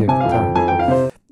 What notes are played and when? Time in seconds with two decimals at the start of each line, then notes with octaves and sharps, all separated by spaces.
0.08 C3 G#5
0.20 F2 F5
0.32 G5
0.39 F2
0.55 F2 G#5
0.68 F2 G5
0.79 F5
0.88 C3 C5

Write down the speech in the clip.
wieku tak. Mhm.